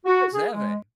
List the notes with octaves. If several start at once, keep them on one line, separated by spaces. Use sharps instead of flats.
F#4
G#4
G#3